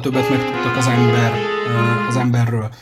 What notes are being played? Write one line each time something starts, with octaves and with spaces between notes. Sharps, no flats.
D4 G#4
C4
B3 F4
B3
A3 G#4
B3
A3
G#3 A4
F4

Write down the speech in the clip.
többet megtudtak az, ember, az emberről.